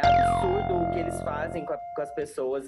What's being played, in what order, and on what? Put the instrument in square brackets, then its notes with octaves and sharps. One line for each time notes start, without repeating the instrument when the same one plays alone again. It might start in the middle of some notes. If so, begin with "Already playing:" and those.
[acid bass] F1 [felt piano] F5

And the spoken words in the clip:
absurdo o que eles fazem com, a- com as pessoas